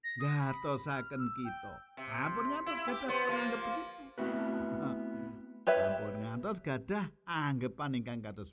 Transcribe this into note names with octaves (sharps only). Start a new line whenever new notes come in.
A#6
D#6
B5
F6
E6
G5
C3
E4
G4
B3 C5
F3 A#3
A3 B3 C4 E4 F#4 B4
G4 B4 C#5 E5